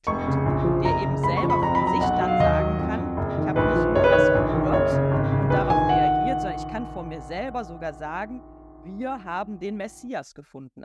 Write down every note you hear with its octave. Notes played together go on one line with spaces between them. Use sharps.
F1 C#6
C#3
A#1
F3
F#1 A#5
C#3
F1 B5
C#6
F3
B5
F2 A#5
B5
F#3
A#5
B1 F#5
F#3
F5
D#2 D#5
F#3
F2
F2
F#1
D#3
A#1 B4
F3
F#1 C#5
B4
D#3 C#5
A#1
D#3
F#1 C#5
C#3
G#1
C#3
A#1 B4
D#3 G#5
F#5